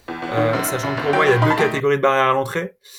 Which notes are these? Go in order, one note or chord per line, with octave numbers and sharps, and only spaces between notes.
E2
E2 F#5
D#3
F#2
F#2
F#2
G1
F#3 G5
G2
D#4 B5
A5
A3 G5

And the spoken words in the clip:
Euh, sachant que pour moi, il y a deux catégories de barrières à l'entrée.